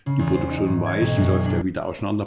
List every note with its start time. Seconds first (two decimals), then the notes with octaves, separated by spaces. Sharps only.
0.06 C#3
0.19 E2
0.34 C5
0.50 D#4
0.64 G#1
0.86 G#6
1.01 B1
1.16 F#2
1.31 E4
1.45 D4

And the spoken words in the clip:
die Produktion weiß, sie läuft ja wieder auseinander.